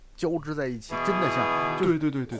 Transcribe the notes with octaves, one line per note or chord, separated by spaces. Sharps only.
B2 E3 G#4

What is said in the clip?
交织在一起，真的像，对对对对。